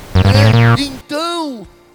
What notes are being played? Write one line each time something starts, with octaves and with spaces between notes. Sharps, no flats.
F#2
G2
G#2
A2
A#2